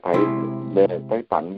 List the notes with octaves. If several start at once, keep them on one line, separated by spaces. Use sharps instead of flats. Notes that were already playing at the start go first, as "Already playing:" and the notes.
C3 G#3 E4 C6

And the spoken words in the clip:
phải về tới tận